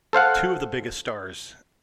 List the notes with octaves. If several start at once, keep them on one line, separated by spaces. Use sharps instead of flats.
A4 C5 F5 F#5